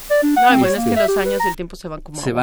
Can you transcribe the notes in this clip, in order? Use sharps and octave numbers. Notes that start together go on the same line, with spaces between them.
D5
D4
F#5
C4
C#5
A#3
E5
G4
B4
A#5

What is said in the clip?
No, bueno, es que este, los años y el tiempo se van como se agua.